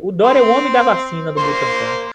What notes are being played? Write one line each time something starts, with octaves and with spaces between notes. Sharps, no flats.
C4 C5
A#3 C5 C6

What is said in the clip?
O Dória é o homem da vacina do Butantan.